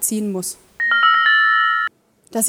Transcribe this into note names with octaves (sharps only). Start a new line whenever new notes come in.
A#6
F6
E6
A#6
A6